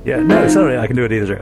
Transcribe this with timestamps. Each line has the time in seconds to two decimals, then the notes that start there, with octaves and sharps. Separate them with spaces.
0.15 D#4
0.29 E3 G#3 C4 F4
0.44 D#4